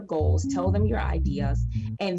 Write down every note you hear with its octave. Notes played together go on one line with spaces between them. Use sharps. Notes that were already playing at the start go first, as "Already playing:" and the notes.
F2
C#4
F#2
C2
C2
G3
A#1
A2